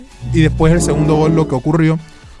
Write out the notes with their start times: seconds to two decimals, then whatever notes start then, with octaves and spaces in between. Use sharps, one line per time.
0.20 B1
0.75 D2 D3 E3 F3 G#3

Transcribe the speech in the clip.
y después el segundo gol lo que ocurrió